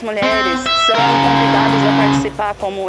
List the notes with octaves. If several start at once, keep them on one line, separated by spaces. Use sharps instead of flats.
C4
E5
C#3 A#4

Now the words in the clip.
mulheres, são convidadas a participar como